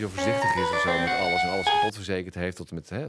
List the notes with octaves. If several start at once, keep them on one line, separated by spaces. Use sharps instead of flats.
C#4
A#5
B4
D5
C4
F#5
F#5
F#5
G#5